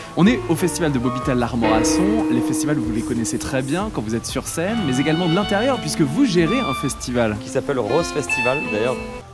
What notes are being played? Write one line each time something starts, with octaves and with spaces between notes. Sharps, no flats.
F4 F#4
D4 A#4
D#5 C#6
D#4 A#4 B4
E2 F#5
A3
D6
C4
F4
A5 E7
A3 B3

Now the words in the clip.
On est au festival de Bobital l'Armorasson. Les festivals, vous les connaissez très bien quand vous êtes sur scène, mais également de l'intérieur puisque vous gérez un festival. Qui s'appelle Rose Festival. D'ailleurs,